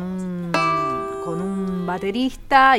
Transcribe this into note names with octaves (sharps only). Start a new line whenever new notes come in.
E4 G4